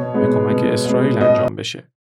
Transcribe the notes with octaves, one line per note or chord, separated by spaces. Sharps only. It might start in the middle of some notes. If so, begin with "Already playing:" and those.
Already playing: B2 C#5
G#3 B3
B2
G#3 B3
B2 D#5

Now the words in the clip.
به کمک اسرائیل انجام بشه.